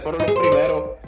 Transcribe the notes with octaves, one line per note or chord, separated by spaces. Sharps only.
D#4
G#4
C5
A4
D5